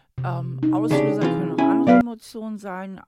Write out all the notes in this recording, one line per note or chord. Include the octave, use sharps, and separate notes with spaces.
C3
D#4
C#3 D4 G4 G#4
E3 C4 F4
C#4 E4 G#5
F#3 B3 B4 D5 F5